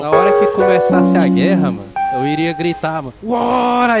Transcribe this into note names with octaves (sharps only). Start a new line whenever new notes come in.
G#4 A#4 C#5 G5 C#6
F#4 B4 D5 F#5
F#3 C#4 F4
G5